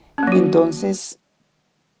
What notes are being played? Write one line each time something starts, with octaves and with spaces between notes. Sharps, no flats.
F#3 A#3 C#4 F#4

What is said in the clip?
entonces,